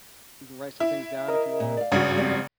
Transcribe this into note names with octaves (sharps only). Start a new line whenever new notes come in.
E4
A#4 D#5
A#2
D5 F5
G#1 G2 C#3 F#4
F3 G3 C4